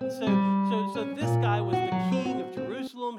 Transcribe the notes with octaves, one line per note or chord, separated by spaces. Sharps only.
C4
G3
C#4
A#2
F#4
F#3
C4
F#4
C4